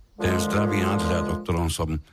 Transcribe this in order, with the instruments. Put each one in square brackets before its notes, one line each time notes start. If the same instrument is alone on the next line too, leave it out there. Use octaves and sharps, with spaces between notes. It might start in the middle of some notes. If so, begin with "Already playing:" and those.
[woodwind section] A#2 D3 F3 G#3